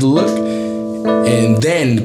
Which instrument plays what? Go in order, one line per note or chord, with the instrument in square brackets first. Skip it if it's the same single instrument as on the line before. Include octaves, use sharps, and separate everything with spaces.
[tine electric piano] A3 E4 B4 D5
A3 E4 B4 D5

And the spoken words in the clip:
to look, and then